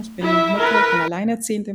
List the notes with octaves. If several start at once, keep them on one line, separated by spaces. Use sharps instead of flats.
E4 E5
A#4 B4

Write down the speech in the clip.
Ich bin Mutter, ich bin alleinerziehende